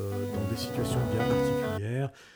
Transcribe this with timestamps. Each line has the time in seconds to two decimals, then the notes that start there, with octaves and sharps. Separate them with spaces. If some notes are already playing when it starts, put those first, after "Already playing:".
0.11 B3
0.29 G#3
0.33 F#2 F#3 C#4
0.55 B3
0.62 B2
0.70 C#3
0.76 B1 B2 A3
0.91 B1 B2
0.98 B3
1.19 C#2 C#3 B3
1.63 A3